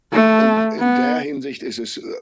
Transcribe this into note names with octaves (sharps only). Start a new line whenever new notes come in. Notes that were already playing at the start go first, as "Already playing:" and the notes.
A3
B3